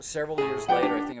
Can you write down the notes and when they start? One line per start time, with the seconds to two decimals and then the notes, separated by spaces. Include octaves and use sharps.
0.38 A2 G#4
0.68 F3 B4 D5 F#5 G5
0.83 D4 G4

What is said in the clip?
several years later, I think